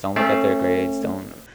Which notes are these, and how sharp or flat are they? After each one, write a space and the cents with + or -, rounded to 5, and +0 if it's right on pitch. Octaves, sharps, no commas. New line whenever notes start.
A3 +15 C#4 -35